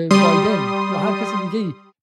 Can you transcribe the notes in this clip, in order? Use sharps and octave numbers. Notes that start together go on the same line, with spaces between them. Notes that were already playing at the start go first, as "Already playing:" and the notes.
G3 C6 D#6